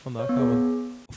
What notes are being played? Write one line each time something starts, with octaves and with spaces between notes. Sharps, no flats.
C#5
B3
G#4